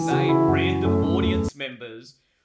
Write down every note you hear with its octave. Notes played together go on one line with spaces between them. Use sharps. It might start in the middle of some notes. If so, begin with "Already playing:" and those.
Already playing: E3
C#3 F#4
E3 E4
F#2 F#4
E3
F#2 A3
F#2 A3
E2 A3